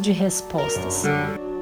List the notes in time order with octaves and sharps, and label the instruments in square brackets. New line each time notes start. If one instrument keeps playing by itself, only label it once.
[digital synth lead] A#4
F#2
[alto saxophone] D3 [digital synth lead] G3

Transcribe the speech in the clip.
de respostas.